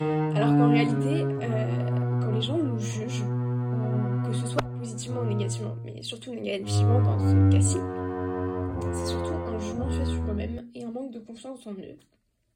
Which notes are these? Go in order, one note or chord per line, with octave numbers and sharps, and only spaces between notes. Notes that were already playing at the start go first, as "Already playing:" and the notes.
Already playing: D#3
D3
C#3
B2
A#2
B2
A#2
G#2
G2
F#2
F2
E2